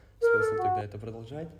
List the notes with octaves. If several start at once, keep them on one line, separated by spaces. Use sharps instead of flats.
A#4
A4
F#4